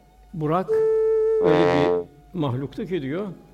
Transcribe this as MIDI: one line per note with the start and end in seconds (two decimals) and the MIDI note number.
0.68 1.99 69
1.41 2.01 41